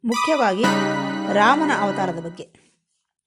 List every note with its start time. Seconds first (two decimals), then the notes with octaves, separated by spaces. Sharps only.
0.12 B5 D6 D#6
0.63 C#3 G3 D#4 B5 F#6 B6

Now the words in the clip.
ಮುಖ್ಯವಾಗಿ ರಾಮನ ಅವತಾರದ ಬಗ್ಗೆ.